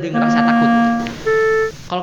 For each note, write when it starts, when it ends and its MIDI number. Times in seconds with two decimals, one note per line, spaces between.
0.14 1.16 58
1.26 1.65 69